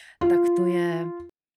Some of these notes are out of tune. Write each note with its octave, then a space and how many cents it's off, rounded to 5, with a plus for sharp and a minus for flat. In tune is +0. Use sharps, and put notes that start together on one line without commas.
F4 -10